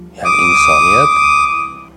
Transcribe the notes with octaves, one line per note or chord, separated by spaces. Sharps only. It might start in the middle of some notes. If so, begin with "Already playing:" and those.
D6 D#6